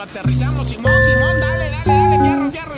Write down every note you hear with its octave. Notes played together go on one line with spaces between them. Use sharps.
C2 C3 B3
G1 C#2 A2 C5 A6
D1 G#2 F#4 G#5
C#4